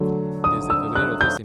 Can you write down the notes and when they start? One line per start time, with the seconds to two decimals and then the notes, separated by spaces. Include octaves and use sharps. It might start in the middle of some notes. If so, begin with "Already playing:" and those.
Already playing: D3 F#3 A3
0.44 D#6
0.70 E6
0.95 F#6
1.21 G6